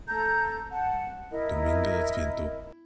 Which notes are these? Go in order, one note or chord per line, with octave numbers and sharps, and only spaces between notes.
A4 A#5 G6
F#5 A5
E4 A#4 D#5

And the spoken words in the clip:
Dominga de Adviento,